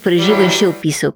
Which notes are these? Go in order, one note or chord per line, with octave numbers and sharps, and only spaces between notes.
E3 F#3 G3